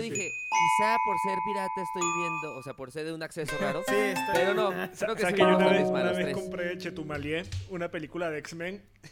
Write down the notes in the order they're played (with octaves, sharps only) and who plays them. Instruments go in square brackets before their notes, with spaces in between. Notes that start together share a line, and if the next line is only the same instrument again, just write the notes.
[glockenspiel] D#7
A5 B5 C7 C#7
D6 D#7
[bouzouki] C5
C4
A5
F#4
[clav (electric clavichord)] F#3 D#4